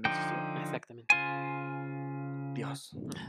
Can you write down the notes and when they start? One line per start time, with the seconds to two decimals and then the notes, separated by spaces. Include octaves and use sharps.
0.05 D3 F3 D#4 G5
1.10 C#3 F4 C5 G#5